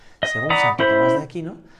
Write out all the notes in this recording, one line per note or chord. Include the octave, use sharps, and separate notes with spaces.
D#5
D5 F#5 A#5 B5 D#6
C#4 E4 C5 B5